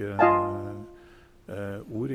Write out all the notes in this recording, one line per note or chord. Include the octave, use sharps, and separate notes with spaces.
F4 D#5 F5 G#5 A5